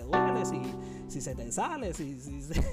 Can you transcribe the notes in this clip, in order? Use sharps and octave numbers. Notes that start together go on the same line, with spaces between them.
C2 F#4 D5 A5